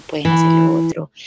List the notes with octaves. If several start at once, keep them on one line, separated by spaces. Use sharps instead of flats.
E3